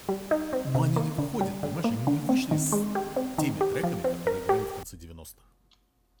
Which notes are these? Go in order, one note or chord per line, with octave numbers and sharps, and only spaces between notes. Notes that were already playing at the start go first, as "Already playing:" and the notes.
G3
D#4
C4
C3
A#3
D3
G3
D3
A#3
D3
C4
D#3
G#3
G4
C4
D#3
G4
F3
C4
A#4
G4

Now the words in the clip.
Но они не выходят, понимаешь, они не вышли с теми треками, которые играли в конце 90-х.